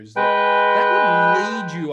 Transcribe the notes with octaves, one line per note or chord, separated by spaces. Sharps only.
G#3 B4 G5